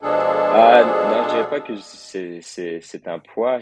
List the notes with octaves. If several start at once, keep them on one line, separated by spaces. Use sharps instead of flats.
B2 F3 G#3 D4 G#4 A4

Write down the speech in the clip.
Euh, Non, je dirais pas que c'est, un poids.